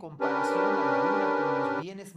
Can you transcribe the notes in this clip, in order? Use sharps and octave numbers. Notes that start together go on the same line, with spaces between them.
C#4 D4 G4 A#4 B4